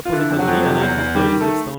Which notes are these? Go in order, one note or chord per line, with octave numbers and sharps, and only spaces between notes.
F4
D3 E3 E4
F2
F#3 F#4
F2
C3
E2
E2
D#3 G3 G4
D#3
A3 A4